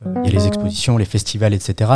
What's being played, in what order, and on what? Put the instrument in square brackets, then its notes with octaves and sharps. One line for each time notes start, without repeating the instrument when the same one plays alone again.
[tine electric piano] F#3
B3
A2
G#3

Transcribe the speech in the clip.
euh, il y a les expositions, les festivals, etc.